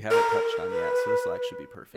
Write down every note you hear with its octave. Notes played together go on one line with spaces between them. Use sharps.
A#4
A#4
A#4
B4